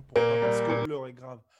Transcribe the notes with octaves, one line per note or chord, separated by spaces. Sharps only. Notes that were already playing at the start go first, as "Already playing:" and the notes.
A#2 A#3
G3
A#2